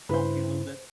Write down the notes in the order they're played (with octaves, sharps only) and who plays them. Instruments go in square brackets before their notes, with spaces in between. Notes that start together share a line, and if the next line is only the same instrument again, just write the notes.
[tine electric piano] G2 C#3 E4 [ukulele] B4 C5